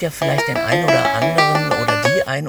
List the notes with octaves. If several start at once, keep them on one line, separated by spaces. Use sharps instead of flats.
E3
A#4
E4
F3
E4
C#4
E3
G4
D4
D4
D4
C#5